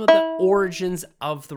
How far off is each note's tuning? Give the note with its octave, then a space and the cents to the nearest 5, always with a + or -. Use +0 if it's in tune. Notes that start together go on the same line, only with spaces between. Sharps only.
E4 -25